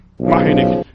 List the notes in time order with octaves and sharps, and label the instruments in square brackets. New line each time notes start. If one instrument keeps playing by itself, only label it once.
[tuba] B1 [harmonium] C#3 F3